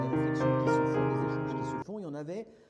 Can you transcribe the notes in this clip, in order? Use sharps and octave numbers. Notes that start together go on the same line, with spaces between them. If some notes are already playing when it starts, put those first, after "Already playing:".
Already playing: C3 D5
D#3
C3 C5
D#3 A#4
C3 G#4
D#3
C3